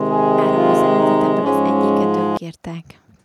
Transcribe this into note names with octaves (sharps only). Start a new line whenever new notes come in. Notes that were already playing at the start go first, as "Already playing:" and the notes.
Already playing: C3 D#3 G#3
G#4
F4
D#4
G#2 F3 G#3 C#4